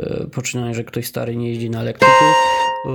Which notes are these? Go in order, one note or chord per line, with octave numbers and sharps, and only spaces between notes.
C5 A#5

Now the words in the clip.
poczynając, że ktoś stary nie jeździ na elektryku.